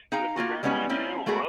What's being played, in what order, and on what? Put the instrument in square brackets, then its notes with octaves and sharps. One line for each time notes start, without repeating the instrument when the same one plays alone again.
[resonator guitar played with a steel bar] D#4 G#4 F5 G5 A#5
A#3 C#4 F4 F#4
G3 G#3 B3 C#4 D#5 G#5
A#3 C4 C#4 E4
G#3 A3 B3 F#4 G#4 A#4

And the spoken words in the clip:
to the Prepared Mind channel. I